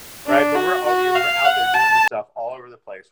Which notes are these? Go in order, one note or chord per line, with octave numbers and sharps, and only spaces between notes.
D4
F#4
F#4
F5
F#5
A5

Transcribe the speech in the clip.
right? But we're oh, we're out there doing this stuff all over the place.